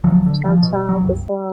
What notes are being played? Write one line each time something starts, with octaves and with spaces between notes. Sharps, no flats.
D#1 D2 F3 F#3
D3
E3 F3
B2
F#3
F#1 C2